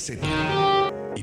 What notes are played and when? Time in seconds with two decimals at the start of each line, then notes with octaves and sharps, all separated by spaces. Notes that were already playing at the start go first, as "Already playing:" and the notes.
0.22 D#3
0.49 G4